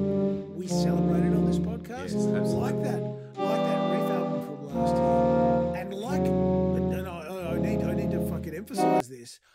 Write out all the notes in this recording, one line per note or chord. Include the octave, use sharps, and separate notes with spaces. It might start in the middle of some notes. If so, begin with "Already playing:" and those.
Already playing: F#2 D3 G3
D#2 D3 F3
C3 F3 G#3
E3 G3 B3 D4 G4
D#2 C#3 F3 A#3
E2 C#3 F#3
E2 C#3 F3 G#3
E3 G3 C4 D#4 F#4